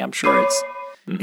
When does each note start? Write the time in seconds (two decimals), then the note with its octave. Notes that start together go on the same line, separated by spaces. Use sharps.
0.24 C#5 B5 D6 C7 D#7